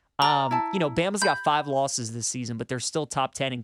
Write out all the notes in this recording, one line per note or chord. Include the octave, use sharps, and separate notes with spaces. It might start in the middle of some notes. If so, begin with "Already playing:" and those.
A#4 D5 A#5
E4 A5
B5 G6